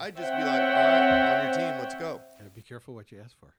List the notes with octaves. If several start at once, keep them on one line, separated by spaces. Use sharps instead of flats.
C4 C#5 E5 F#5 G5